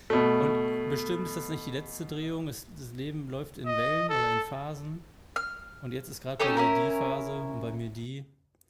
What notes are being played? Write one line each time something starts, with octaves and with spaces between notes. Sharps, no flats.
B2 A3
D#5
A4
F6
C#4 D#4 G4 A4
C#4 E4 A#4